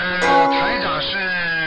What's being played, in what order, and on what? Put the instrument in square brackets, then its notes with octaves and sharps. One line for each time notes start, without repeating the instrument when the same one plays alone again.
[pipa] C#4 F4 B4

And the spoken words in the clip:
呃，台长是